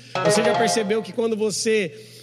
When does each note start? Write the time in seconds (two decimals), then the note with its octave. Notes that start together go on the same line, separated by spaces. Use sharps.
0.15 F#3
0.25 G#3
0.35 E3
0.45 G#3
0.54 F3